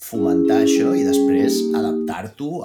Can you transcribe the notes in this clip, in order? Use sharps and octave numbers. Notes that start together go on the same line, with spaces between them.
C#4 E4 G#4
C#4 E4 G#4
G3 C#4 G#4
G3 C#4 G#4
A#3 D#4 G4
A#3 D#4 G4